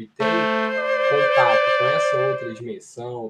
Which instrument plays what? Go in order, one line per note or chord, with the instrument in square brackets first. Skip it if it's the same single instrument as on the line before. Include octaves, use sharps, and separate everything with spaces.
[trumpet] A3 [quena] C5
[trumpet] D5